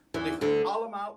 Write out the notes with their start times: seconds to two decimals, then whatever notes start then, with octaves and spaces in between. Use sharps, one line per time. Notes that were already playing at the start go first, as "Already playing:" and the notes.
0.14 E2 E3
0.41 D2 D3